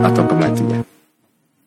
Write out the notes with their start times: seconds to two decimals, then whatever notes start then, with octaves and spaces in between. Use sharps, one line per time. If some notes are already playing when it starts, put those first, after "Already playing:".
Already playing: A#2 F#4
0.18 D#4
0.46 A#2